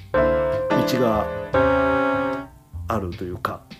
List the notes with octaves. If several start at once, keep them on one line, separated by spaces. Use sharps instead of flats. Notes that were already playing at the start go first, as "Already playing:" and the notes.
D3 A#3 E4 C5
E3 G#3 D4
C3 C#4 C5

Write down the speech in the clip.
道があるというか